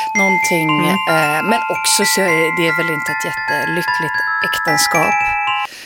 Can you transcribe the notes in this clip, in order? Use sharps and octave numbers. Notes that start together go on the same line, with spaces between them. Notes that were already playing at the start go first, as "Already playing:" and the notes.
Already playing: A5
C7
A5
D7
C6 F7
F7
F6
E7
A5
D7
A5
B6
C6 C7
F6 B6
A5 A6
A6
A5 G#6
B5 A6
G#6
E6
A6
G#5 B6
D7
E7
G#5 D7
E7
C6 F7